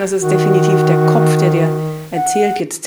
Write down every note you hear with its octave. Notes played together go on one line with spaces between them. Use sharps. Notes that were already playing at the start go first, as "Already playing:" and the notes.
D#3 F#4
F#5